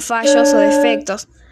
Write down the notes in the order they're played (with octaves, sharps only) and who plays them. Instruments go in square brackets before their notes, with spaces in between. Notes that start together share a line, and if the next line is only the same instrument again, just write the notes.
[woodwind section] D4 [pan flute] C#5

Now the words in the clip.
fallos o defectos.